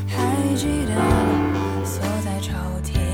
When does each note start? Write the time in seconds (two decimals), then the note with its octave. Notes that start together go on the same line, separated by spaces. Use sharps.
0.10 G2
0.53 F2
0.96 D2 G2 D3 F3 A3
1.24 A2
1.44 F2
1.53 G2
1.77 G2
1.81 F2